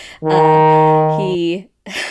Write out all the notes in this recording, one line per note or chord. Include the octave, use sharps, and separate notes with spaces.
D#3